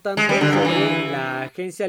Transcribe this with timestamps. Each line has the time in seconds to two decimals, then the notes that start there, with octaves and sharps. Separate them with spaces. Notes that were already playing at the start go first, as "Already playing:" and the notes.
0.17 G#3
0.29 G3
0.41 D3
0.53 G2
0.65 E3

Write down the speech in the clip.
tanto, sobre la agencia